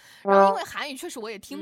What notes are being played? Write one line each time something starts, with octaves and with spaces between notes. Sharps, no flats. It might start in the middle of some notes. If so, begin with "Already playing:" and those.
G3